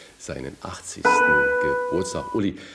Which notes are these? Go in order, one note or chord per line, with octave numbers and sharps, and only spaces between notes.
B4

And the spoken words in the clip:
seinen 80. Geburtstag. Uli,